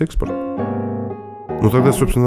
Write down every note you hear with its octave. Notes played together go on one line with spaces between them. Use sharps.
C#4 F4 C5
G#2 C3 A#3 B3 C#5
G#4
D#2 F#4 G#4
G#2 B2 F#3 G3 E4 F4
F#3 A3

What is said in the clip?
экспорт. Но тогда, собственно,